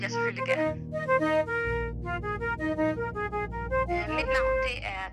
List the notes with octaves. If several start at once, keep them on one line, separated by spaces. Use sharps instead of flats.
A#4
C5
C5
D#4 D#5
D#5
C5
D#4 D#5
A#4
F4
G#4
A#4
D#4 D#5
D#4 D#5
A#4
G#4
G#4
A#4
C5
F4 F5
D#4 D#5
A#4
C5